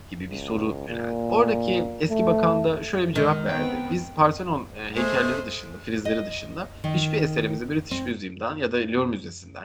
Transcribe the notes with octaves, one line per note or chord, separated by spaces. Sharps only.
C#2
A#2
A3
D#3 G#3
B3 C4 G5
G#3 A3 G#4 C5
D#5
D#3
C4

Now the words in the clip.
Gibi bir soru yöneldi. Oradaki eski bakan da şöyle bir cevap verdi. Biz Parthenon e, heykelleri dışında, frizleri dışında hiçbir eserimizi British Museum'dan ya da Louvre Müzesi'nden